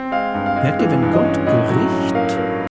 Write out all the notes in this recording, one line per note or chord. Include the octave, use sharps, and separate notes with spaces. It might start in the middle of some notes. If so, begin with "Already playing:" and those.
Already playing: C4
G#3 F5
G2
F5
G#3
E3
G2
D#5
C#4
A2 D#5
F#3
C#4
A#3 F5
A#3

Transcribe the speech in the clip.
Merkt ihr, wenn Gott Gericht